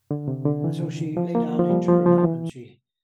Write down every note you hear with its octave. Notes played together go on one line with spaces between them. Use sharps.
D3
C3
D3
E3
F3
A#3
F3
G3
F3
F3
F3
E3